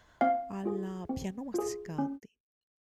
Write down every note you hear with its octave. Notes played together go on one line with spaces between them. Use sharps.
C4 F5
F4 G#4
C4
F4 G#4
C#4